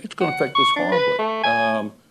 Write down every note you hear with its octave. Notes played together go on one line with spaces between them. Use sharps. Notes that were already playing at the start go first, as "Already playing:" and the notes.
F#5
C#6
D4
B4
A3
G#5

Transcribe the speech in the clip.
It's going to affect us horribly. Um,